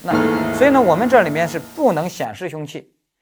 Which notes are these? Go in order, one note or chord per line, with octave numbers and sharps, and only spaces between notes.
D#2 G#2 E3 A3 A4 F6